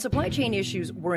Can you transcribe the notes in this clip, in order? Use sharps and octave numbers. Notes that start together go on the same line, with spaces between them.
G#2 B2 E3 F#3